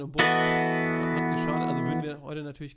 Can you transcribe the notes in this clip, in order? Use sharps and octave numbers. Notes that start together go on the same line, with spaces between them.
E3 B3 F#4 A4 D#5